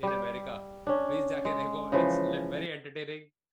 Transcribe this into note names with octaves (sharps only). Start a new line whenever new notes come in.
G3 G4
C#4 D4
G#3
C#3 E3 F3